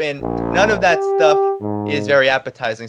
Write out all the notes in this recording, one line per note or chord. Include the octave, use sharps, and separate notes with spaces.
A#1
G4
G#2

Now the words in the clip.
And none of that stuff is very appetizing.